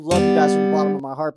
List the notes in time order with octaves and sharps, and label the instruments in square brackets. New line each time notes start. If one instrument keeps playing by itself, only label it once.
[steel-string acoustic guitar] G3 B3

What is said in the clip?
love you guys from the bottom of my heart.